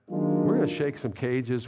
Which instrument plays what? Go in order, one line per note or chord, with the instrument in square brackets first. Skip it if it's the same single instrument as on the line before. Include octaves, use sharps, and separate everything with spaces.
[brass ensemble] D#3 F#3 G#3 A#3 D4 F4